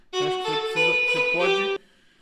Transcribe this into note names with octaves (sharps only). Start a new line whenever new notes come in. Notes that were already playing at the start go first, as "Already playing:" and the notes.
F#4
A4
B4
B4
G4